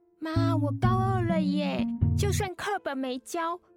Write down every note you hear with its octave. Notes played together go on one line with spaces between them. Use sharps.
A2 C#4
G1 A#2 A3 A#3
F#3 G3
A#3
F2 A2 D3 A#3